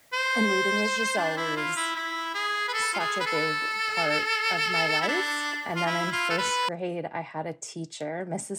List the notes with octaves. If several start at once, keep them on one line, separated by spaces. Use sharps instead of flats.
C5
D4
E4
F4
E4
E4
G#4
B4
A4
F4
G#4
B4
A4
E4
D4
F4
E4
F4
A4
B4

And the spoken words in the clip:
And reading was just always such a big part of my life. And then in first grade, I had a teacher, Mrs.